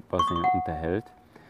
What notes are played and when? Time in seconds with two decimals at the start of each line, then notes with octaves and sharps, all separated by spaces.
0.19 C#6
0.27 D#6
0.36 C#6
0.44 F#5